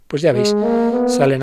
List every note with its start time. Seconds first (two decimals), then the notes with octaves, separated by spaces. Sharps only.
0.34 G#3
0.64 A#3
0.92 B3